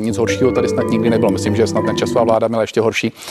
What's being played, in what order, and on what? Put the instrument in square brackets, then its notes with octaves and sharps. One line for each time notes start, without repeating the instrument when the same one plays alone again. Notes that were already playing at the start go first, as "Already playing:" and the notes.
[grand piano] G2
[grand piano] G2 [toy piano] B4
[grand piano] G2 [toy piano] G4
[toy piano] A4
[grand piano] A3
[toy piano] F4
[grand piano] E3
[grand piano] G2 [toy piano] E4
[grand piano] G2
[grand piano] G3 [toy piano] E4
[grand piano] E3
[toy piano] F4
[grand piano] G1 [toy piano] E4
[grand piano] G1